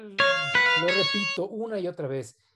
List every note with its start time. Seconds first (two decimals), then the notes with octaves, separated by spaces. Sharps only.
0.20 C#5 F5
0.55 B4 F#5
0.66 F5
0.89 C#5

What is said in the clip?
lo repito una y otra vez,